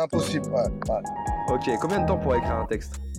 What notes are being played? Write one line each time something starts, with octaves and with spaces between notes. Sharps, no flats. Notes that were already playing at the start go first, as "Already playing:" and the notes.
G#1 G#2 G3 B3 D#4 C#5
G#5
A#5
G#5
A#5
G#5
A#5
E5 G#5
G#5
E1 D#2 D#3 D#5 G5
A#5
E5 G#5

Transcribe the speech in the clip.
Impossible, ouais. ouais. Ok, combien de temps pour écrire un texte?